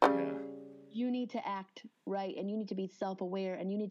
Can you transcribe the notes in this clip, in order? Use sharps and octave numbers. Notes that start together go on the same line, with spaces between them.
C#3 F#3 G3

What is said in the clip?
Yeah. You need to act right and you need to be self aware and you need